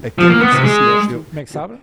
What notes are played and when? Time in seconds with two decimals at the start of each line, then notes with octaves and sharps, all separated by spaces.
0.18 F3
0.30 A#3
0.41 B3
0.52 C3
0.63 G#3